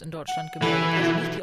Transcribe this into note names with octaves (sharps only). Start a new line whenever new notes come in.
F#5
E3 G4 A4 B4
B1 F#3